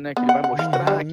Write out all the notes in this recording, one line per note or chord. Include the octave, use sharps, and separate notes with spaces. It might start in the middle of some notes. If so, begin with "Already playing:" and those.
B3
F#5
F#5
F5
F#4
G3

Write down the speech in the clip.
né, que ele vai mostrar Uhum.